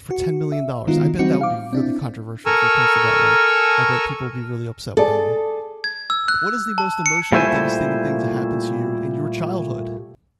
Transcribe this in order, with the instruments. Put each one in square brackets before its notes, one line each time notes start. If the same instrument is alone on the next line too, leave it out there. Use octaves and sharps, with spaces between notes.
[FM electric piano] F#4
E5
D#3 G#3 B3 D#4 F4 F#4
E3 G3 C4 D#4 F#4 C#7
F5 D6
C4 D4 E4
[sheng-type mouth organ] A4 A#4 G#5 A#5 C#6 E6
[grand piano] G#4 D5 [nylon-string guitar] A4
[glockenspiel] G#6
E6
F#6
A5
C#7
[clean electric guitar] A#2 G3 A3 E4 C5 G#5